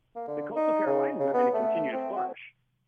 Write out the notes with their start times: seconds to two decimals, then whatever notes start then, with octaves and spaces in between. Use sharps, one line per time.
0.15 A#3
0.28 D3
0.56 D#4
0.87 C#3
1.20 C#3
1.33 B3
1.54 A3
1.92 C4
2.16 F#4